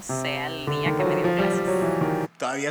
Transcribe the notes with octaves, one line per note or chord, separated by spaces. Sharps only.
C3
D3
D#3
F#3
F3
F3
G3
G3
F#3
E3
D#3